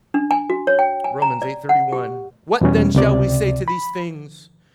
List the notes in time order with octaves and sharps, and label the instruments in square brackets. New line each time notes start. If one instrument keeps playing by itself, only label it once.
[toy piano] D4
G#5
F#4
C#5
G5
G#5
A#5
D5
F#5
G4
[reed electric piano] E2 B2 G3 C#4
C#2 C3 D5
B5